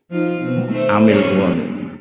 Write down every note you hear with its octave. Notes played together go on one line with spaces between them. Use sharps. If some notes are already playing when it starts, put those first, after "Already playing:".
F3 D#4 F4
B2 C4
D#3 A3 C5
F#3 C#4